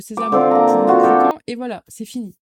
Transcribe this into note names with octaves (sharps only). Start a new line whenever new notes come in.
D6
D3 C4 F4
A#3 A#5
F4 F#4
G4 A4 G5